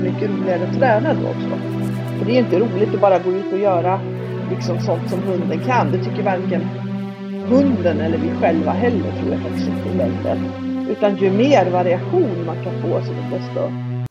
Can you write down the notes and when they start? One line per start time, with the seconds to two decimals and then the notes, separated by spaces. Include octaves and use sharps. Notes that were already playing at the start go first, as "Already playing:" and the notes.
Already playing: B2 G3 D4
0.35 E4
2.70 F#4
3.17 E4
3.64 B2 F#3
4.11 A3
4.57 A3
5.05 G3
7.39 G2 F#3 A3
7.70 A3
8.02 B3
8.33 C4
8.80 C4
11.14 B2 G3 B3
11.46 A3
11.78 G3
12.09 A3
12.56 A3
13.03 B3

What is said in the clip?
mycket roligare att träna då också. För det är inte roligt att bara gå ut och göra liksom sånt som hunden kan. Det tycker varken hunden eller vi själva heller tror jag faktiskt inte i längden. Utan ju mer variation man kan få så desto,